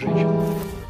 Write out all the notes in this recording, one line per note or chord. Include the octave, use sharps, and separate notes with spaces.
E3 G3 G#3